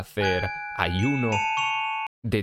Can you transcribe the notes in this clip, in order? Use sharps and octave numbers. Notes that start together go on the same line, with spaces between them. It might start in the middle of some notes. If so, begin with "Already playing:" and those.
G#5 F#6 G#6 D7
C#7 E7
A5 C#7 D#7 F7
C#6 C#7 F7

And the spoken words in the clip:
hacer ayuno de